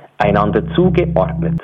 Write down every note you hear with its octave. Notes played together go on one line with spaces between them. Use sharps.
C#2 C#3 E3
C#2 C#3 E3
C#3 E3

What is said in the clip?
einander zugeordnet.